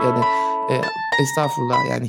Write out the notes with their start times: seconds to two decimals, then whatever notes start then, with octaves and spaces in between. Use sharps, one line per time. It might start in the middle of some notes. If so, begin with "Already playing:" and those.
Already playing: C#4 E4 A4
0.22 B5
0.83 A5
1.12 A#5
1.43 A#5
1.73 B5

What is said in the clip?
yani e, estağfurullah yani